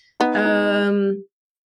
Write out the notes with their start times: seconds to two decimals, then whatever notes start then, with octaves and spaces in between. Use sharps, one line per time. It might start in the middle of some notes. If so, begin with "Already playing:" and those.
0.20 B3 D#4
0.45 D#4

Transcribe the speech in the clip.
um,